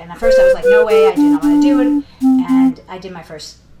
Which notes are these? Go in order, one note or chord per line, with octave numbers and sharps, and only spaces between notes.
C5
B4
A4
D4
D4
C4
C4